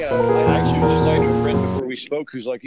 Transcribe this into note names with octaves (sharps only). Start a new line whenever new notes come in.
A#2 B4
A#4
G#4
E2
B2
E2 A#4
B2
A#2 G#4
F#2